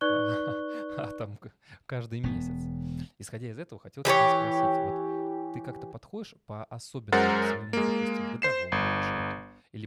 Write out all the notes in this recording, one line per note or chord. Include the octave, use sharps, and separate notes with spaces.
D#4 B4 D5 C#6 F#6 G7
E1 B3
E3 G4 B4 C#5
F#2 G#3 A#4 C5 F#5 A6
G#3 A#3
C5 C7 E7
G1